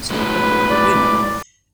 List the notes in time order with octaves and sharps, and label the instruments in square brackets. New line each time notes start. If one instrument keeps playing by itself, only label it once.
[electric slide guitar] A2 F#3 G#3 [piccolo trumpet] B4
[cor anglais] D5